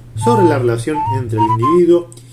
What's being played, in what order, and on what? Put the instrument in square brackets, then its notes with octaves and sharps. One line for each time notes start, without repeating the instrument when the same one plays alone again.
[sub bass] A2
[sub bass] A#2 [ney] A5
[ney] A5
[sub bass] A2 [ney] A#5
[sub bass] A2
[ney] A#5
[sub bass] A#2 [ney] B5
[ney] C6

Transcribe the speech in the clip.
sobre la relación entre el individuo